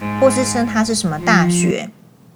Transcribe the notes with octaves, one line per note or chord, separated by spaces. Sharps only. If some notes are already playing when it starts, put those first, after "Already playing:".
Already playing: G#2
F3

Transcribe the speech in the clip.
或者是他是什么大学，